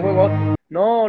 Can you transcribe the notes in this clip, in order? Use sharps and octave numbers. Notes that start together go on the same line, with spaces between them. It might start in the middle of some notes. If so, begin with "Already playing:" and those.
Already playing: G#2 D#3
D#4